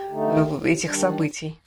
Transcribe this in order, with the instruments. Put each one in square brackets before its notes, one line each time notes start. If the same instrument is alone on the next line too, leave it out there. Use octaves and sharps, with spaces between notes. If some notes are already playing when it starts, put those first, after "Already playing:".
Already playing: [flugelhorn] G4
[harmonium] D3 A3 D#4
D#2
[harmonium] D#3 G3 [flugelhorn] D4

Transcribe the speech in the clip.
э, этих событий?